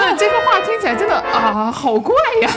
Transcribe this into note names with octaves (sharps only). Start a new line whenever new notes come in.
F4 B4 C5 D#5
B3 D4 E4 F4 A4
C4 C#4 F4 A4 A#4 C5